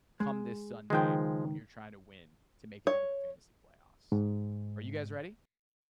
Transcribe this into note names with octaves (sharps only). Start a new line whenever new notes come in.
G#3
C#2 D#3 F3 G#3 G5
C#5
G#2